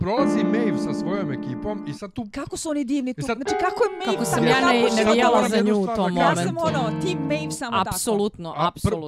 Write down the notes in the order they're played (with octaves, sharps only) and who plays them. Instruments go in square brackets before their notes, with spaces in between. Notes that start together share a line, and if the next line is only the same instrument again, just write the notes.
[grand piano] F3 G#3 A3 D4
G4 G#4 F#5
[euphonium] G3 [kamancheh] A3 A#4
[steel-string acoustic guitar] F2 D#3 A3 A4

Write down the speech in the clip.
prolazi Maeve sa svojom ekipom i sad tu... Kako su oni divni tu? sad- Znači, kako je Maeve Kako sam Ja ne, navijala moram za nju u tom da Ja momentu. sam ono, team Maeve samo tako. Apsolutno, A pr apsolutno.